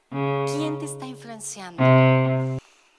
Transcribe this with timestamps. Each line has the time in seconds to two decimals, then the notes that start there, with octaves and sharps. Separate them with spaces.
0.13 C#3
1.78 C3